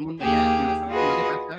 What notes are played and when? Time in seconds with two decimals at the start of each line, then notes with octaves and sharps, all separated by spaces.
0.21 D#2 A#3 G4 G#4
0.90 F4 F#4 G#4 B4 D#5